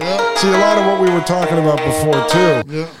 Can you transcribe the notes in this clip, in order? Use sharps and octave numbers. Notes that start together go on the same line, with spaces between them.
C#3
A#4
A#3 G#4
E4
C#3
F#3
D#3
D#3
A#3
D#4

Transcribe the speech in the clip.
Yeah. See, a lot of what we were talking about before too Yeah.